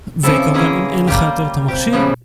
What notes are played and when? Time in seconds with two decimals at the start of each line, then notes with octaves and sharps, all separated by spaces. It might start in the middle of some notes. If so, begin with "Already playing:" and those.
0.23 C#3 E3 F3 C4 E4 A4
0.54 D3 E3 A#3 C#4 E4 G#4
1.07 G3 A#3 F4 G4
1.68 C3 G4
1.93 A#2 C#3 E3 F3 G3 B3